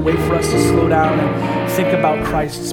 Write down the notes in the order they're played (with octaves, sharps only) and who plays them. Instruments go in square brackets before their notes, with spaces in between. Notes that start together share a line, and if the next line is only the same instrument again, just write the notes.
[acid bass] G2 [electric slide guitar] G4 G#4
[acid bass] E2
[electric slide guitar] C3 F#3 G3 [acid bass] C#4
[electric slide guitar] D#4 C#5 A#5
A3
[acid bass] G#1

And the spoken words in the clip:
way for us to slow down and think about Christ's